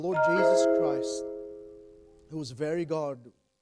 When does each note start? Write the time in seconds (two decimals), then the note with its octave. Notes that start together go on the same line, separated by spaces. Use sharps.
0.12 D#5 A#5 F6
0.36 E4 G#4 C5 E5